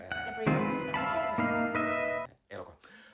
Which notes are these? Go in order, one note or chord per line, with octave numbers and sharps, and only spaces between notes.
F#5
D#3 G#3 C4 F4
B4
E5 F5 A5 B5
A#3 D#4 F5
B4 D#5 E5